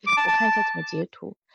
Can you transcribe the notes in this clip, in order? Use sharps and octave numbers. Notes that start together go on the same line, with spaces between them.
D6
A5
A5